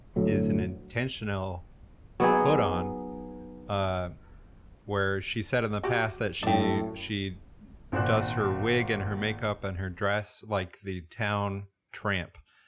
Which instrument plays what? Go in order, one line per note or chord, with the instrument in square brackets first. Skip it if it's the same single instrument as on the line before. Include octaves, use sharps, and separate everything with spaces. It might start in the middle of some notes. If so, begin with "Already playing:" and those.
[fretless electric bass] D2 A2 F#3 A3
[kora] F#3 B3 D#4 G#4
[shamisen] F#4 G4
[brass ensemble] F#2 A2 [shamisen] D4 G5
[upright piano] G#1 A#2 F#4 C5 D5 F#6